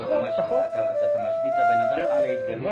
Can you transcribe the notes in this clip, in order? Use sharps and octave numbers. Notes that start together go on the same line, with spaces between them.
C5
E5
E5
E5
D5
F5
E5
F5
E5
C5
D5
C5